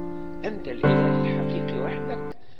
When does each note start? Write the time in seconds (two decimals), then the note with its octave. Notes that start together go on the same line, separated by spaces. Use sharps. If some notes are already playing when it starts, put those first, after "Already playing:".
Already playing: F3 D4
0.83 D3 G3 C4